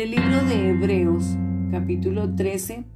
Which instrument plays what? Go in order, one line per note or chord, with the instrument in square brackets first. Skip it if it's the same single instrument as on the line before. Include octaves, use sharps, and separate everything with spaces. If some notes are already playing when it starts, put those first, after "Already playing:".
[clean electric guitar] F#2 F3 C4